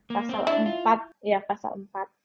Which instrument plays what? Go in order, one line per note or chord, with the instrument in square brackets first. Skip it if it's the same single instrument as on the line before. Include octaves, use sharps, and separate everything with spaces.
[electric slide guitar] A#3
C4
[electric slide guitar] D4 [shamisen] E4
[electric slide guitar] F4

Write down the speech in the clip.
Pasal 4 ya pasal 4